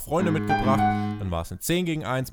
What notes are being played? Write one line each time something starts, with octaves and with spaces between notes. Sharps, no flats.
G#2
G5
G#2
F#5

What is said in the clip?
Freunde mitgebracht. Dann war es ein 10 gegen 1.